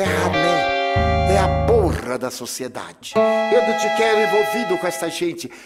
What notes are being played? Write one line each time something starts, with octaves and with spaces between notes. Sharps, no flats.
F#2 D#3 A4
C#4 G4 F5
G#1 D#2 A3
A3 E5 G#5